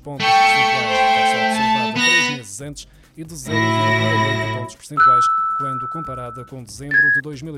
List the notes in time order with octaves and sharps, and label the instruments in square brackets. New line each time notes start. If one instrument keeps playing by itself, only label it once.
[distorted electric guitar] A3 [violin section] G5 C#6 C#7
[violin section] C5 G5
A5
[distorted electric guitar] B3 [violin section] F#6 A#6
[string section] A2 F#3 E4 A#6
[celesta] E6 F#6
G#6 A6